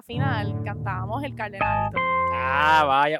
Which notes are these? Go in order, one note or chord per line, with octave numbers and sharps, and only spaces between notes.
F#2 A2 D3
D#2 A#2
G#1 D#5 G#5 A5
F2 C5 C6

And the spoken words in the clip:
final cantábamos el cardenalito Ah, vaya.